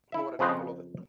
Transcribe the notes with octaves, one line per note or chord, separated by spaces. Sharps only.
E4 E5
F2 C#3 F3 B4 C5 D#5